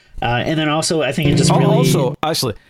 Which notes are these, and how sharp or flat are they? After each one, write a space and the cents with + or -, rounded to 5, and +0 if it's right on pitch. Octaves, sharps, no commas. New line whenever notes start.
D3 +0 F3 -20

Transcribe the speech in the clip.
Uh, and then also, I think it just Oh, really. Also, actually,